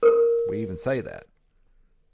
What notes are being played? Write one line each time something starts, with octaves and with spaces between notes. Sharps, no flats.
A#4